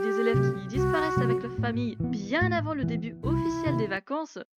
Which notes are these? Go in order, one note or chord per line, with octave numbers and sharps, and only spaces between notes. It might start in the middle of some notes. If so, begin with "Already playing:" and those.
Already playing: G4
C3 F#3 A3
C2 F#4
C3 F#3 A3
A2
E3 B3
A2
E3 B3
C2 E4
C3 D#3